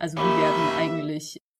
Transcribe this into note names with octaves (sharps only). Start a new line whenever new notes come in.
D#2 C#4 D#4 E5 B5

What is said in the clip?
Also wie werden eigentlich